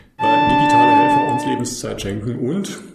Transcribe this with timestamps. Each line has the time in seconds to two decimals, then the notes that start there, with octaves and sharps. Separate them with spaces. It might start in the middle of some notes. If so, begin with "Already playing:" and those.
0.21 D4 A5